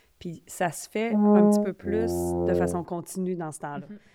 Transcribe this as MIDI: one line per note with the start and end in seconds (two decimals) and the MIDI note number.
1.12 1.64 56
1.85 2.76 41